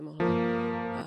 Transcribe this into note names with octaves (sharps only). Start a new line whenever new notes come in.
G2 F3 A#3